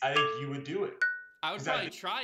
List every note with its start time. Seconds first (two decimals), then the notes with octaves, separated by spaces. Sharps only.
0.16 A4 D6 G#6 F7
1.02 F#6 A#6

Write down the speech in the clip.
I think you would do it. I would Exactly. probably try